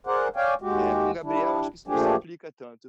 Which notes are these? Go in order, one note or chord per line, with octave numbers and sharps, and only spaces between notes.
G#4 A#4 C5 D5 F#5
C#5 D5 F5 G5 G#5
D#2 G#3 F#4 G4
G3 D4 E4
A#2 F3 A3 D4 G4 G#4